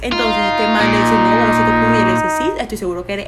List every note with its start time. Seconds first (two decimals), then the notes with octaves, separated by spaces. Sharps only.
0.12 D#4 F4
0.80 A#2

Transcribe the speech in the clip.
Entonces este man le dice, no, ¿cómo se te ocurre? Y él le dice, sí, estoy seguro que eres.